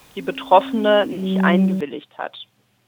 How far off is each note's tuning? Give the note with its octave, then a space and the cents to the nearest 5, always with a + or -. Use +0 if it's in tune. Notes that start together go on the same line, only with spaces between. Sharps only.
C4 +35
F#3 +45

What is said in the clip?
die Betroffene nicht eingewilligt hat.